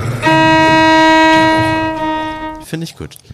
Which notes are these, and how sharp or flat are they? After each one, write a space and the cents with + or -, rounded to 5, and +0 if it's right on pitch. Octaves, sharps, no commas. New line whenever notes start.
D#4 +40
D#4 +5